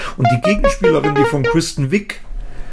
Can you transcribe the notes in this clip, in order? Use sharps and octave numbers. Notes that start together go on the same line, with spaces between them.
F5
D#5
C#5
A#4
G#4
G#4
A#4
A#4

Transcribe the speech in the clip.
Und die Gegenspielerin, die von Kristen Wick